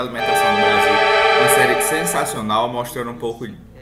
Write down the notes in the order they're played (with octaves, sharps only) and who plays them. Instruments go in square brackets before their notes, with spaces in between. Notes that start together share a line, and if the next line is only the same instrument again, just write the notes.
[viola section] G#4 A4 D5 E5 G5 G#5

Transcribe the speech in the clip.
Alimentação no Brasil, uma série sensacional mostrando um pouco